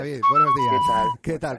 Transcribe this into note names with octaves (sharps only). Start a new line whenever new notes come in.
C#6
E6
C#6
B5